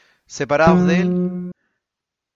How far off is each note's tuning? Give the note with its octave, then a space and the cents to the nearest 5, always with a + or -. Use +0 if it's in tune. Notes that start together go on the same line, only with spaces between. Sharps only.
F3 +45